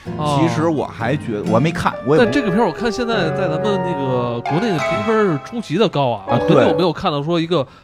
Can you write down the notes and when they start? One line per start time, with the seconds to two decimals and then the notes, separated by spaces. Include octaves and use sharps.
0.05 E2 A2 F#3 F4 B4
0.44 E3 A3
0.77 G#4
0.99 G2 D3 D#3 A3 C4 D#4
1.26 C#3
1.44 F3 G3 A3 F4 E5 F5
1.92 D5
2.22 G#4 D5 E5
2.78 G4
3.12 F#2 C#3 F#3
3.31 D#6
3.61 A#4 A#5
4.46 G#3 G4 F5 G5 G#5
4.78 G#3 A3 C4 E5 D#6 E6 B6 C#7
6.28 D4 B4 C#5 G#5